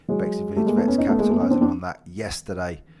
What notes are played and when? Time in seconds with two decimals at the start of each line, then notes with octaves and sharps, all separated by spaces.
0.08 F#3 G#3
0.56 G3 A3
0.66 G#3 A#3
0.77 A3 B3
0.87 B3 C#4
0.98 C#4 D#4
1.09 A3 B3
1.19 G#3 A#3
1.29 A3 B3
1.40 B3 C#4
1.51 C4 D4
1.61 C4 D4